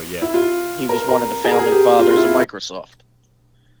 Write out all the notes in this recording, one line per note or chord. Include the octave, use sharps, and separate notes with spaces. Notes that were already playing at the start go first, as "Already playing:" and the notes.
E4
F4
A#4
A#4
G#4
A#4
G#4
G4
F4
F4
E4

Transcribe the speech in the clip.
Yeah. He was one of the founding fathers of Microsoft.